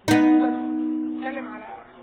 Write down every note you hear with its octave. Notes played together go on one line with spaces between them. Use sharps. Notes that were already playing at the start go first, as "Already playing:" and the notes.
B3 D#4